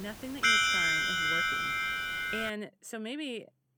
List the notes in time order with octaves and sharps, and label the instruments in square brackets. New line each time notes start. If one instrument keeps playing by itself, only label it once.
[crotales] E6 F#6 G6 C7 D7 F#7